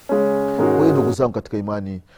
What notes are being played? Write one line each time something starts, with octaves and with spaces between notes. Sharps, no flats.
C#3 G#3 C#4
G#2 D#3 G#3 C#4 F#4